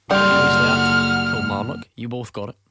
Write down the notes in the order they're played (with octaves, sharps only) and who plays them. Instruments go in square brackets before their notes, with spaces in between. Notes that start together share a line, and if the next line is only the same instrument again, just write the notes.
[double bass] F#1 [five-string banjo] G3 [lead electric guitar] F#5 C6 [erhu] F6